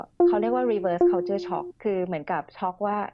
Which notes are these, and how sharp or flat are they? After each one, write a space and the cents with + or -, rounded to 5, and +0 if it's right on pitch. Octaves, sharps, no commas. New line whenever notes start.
F4 +20
F4 +30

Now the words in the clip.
เขาเรียกว่า reverse culture shock คือเหมือนกับช็อกว่า